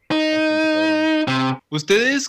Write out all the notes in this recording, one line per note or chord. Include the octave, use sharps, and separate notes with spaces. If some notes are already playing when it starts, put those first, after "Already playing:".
D#4
C3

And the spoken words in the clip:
bastante cabrón. ¿Ustedes